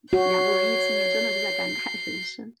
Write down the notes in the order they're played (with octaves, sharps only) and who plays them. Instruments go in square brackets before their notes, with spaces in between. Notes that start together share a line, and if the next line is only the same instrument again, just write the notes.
[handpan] F#4 [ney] C#5 [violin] G6 C7